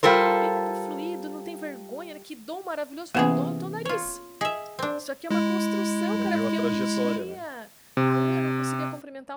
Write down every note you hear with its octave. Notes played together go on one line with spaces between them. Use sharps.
G3 F4 A4 A#4 C5
C3 E3 A#3 B3 C#4 G#4
F4 C#5
G#4 D#5 E5
C4 D4
G#3 E4
C3